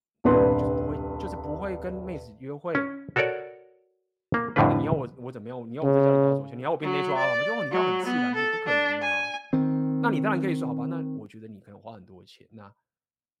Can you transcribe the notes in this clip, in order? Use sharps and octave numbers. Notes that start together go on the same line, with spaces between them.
D#1 C2 G2 B4 C6
C#4
F#4 A4 A#4 C#5 D5
A#3
F2 A2 D3 G3 D4 B4
C#3
F#3
D5
F#3
B3
A4
D4
G#5
D#3 C4